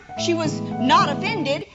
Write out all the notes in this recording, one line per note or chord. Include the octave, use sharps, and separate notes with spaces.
F#5
A2 E5
E3 G#3 B3
A2 F#5
E5
F#5
E3 G#3 B3
D3 A5